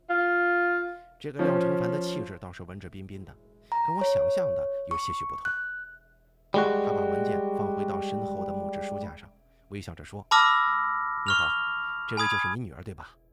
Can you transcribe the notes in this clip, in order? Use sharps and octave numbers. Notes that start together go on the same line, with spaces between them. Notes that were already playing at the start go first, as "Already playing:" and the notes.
F4
F3 C#4
A#5
C#5
C#6
F#6
G3 G#3 F#4
A5 B5 D6 E6 F6 A#6
C#6 F6 F7
G#5 B5 D#6 G#6